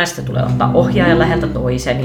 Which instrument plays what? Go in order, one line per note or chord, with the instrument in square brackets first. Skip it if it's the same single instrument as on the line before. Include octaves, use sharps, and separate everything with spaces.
[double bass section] C2 B2